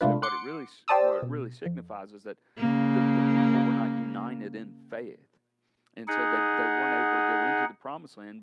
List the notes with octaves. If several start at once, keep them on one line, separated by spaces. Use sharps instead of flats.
C3 G#3 A3 D4 F4 B4
F#5 C6 D6 C#7
G4 C5 D5 A5 D#6 E6
B2
F2
C#3 A#3
D#4 G#4 F#5